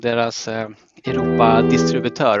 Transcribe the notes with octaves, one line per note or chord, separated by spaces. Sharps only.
E2 G4